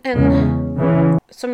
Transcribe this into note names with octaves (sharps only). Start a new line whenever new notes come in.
E2 C#3 G#3 C#4
C#3 E3 C#4